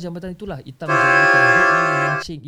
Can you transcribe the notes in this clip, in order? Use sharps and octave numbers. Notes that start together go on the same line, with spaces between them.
E4 F4 G4 C5 C#5